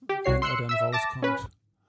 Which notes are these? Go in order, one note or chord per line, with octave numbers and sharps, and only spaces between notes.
G4
C2 F#4 C#5 C7
C6 E6 F#6 C#7
E5 E6
A5 D6 A#6
C#4 B4